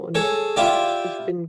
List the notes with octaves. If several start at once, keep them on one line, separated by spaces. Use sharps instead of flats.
G#4 A4 C#5
E4 F4 G4 D5